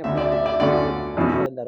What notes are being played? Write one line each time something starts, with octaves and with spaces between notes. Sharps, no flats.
D2 D3 A3 C#4 E5
D5
E5
D5
D2 D3 A3 C#4 D5
E2 B2 A3 C#4